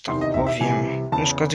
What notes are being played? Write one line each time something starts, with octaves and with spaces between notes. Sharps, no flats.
E2 C3 D#3 C6
D#5
E5
E5
C2 C3 E3 G#5
E2 C#3 E3 A5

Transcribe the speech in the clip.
tak powiem. Na przykład